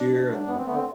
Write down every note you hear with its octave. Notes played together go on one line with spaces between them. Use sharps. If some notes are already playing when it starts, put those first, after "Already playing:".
Already playing: D4
B2
F#3 A3
F#2 B3
C4
D3 A3 B3
C4